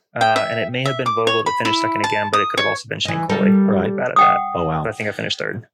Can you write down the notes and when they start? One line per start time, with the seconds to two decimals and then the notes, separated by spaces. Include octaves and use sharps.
0.21 G5
0.36 E5
0.85 E5
1.06 D6
1.27 C#5
1.46 B5
1.65 E4
2.04 A5
2.33 D#6
2.57 C#5
3.05 E3 D#5
3.29 G3 A4 A#4
4.16 F#5 G5 D#6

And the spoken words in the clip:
Uh, and it may have been Vogel that finished second again, but it could have also been Shane Coley. I'm really bad at that. Oh wow. But I think I finished third.